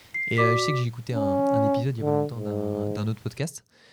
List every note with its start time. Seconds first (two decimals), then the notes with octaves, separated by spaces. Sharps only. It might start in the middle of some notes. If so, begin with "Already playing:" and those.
0.14 C7
0.37 F#4 D5 D6 B6
1.14 C#4
2.01 D3
2.34 G#2